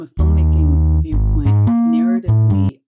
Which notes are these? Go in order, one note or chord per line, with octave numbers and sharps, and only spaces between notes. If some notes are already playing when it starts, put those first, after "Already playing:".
D#2
G#1
G#2
A#3
A2
G2